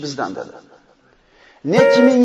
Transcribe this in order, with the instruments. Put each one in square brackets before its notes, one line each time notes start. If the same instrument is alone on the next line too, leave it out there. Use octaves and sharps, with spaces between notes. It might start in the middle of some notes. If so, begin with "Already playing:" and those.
[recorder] A#4 [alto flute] C#5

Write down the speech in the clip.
bizdan dedi. Necha ming